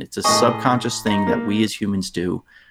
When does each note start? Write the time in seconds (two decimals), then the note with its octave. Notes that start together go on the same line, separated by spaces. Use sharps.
0.24 A2 G#4 D#5 C#6
1.06 D#4
1.27 A#3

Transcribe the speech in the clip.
It's a subconscious thing that we as humans do.